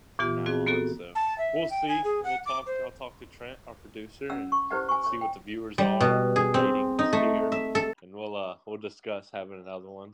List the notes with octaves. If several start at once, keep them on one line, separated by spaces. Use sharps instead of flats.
A#2 E3 B3 F4 G4
C4 F#4 G#4
A#3 B3 F#4 A4
A5
E5
G5
G#5
G#4
F#5
D6
C5
C#4 D5 F#5 E6
C#6
E4 G4 B4 C5 D5 F#5
G#5 C#6
C#5 C#6
G5
G3
B2
G#4
C4
D#4
A3
E5
A4